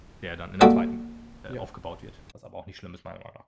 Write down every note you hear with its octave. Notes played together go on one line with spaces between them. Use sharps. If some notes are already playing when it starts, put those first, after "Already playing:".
G3 A#3 F4 F#4 A4 D#5